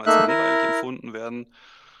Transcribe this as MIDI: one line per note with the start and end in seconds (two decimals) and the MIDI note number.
0.06 0.25 57
0.06 0.25 58
0.06 0.25 63
0.06 0.25 76
0.06 0.25 90
0.28 0.79 64
0.28 0.79 70